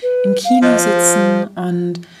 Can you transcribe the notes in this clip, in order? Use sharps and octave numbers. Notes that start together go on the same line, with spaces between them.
B4
F5
F3 D#5
C5